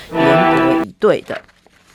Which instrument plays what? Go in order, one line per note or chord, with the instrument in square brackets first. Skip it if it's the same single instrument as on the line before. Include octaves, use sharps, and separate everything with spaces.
[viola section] E3 [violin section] B3 G4 B4 E5 A5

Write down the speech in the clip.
严格以对的。